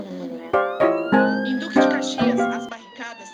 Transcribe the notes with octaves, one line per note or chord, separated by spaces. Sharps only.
G4 C5 D5 F5
E4 F4 G4 C#5 D#5
G#3 C4 A#4 G#5 A5
C4 D4 G4 D#5 F5 G5
A#3 B3 E5 G5
G4 F5